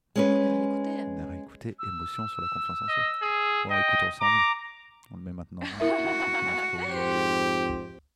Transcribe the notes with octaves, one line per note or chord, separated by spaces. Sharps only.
G#3 C#4 B4
E6
D#5
G#4
D#5 G5
A#5 D6
E4 F#4 A#4 E5
F2 G#2 G4 C5